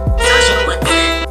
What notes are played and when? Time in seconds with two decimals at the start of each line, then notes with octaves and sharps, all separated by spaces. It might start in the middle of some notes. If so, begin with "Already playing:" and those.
0.19 A#4 B4
0.86 E4